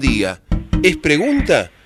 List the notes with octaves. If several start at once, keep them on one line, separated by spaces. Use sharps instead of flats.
D4
E4
D#4
D4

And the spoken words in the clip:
día. ¿Es pregunta